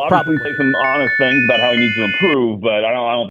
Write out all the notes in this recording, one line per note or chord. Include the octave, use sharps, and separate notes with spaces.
F#6
A6
A6
C#7
A6
D#7
F#7
C7
F#6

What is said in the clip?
Obviously, probably. say some honest things about how he needs to improve, but I don't, I don't